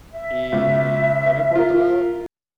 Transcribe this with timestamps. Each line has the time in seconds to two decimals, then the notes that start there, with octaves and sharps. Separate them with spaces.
0.11 E5
0.52 C#2
1.55 F4 A#4